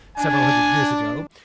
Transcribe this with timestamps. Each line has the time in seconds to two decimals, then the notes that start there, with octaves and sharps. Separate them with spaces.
0.18 D4 G#5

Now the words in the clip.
several hundred years ago,